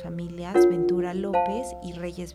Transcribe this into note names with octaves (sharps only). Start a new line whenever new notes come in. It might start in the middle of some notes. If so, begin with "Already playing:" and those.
Already playing: C5
D4 F4 A#4 C#5 F#5
C5 F5 A5